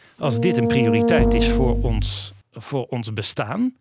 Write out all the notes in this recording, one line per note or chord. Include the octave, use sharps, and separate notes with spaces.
A#3
G1